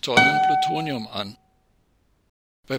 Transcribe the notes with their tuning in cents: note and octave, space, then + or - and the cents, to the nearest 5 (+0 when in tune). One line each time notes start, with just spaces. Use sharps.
F#5 +35